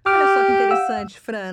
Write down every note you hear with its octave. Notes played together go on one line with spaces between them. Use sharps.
G4 D6 F6
F5 F#5 E6